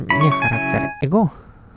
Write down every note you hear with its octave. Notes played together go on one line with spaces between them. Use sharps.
C#3 F#3 C#4 E4 B5
C#6
C#6
G#5
C#3 F#3 C#4 E4 G#5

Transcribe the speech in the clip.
nie ego?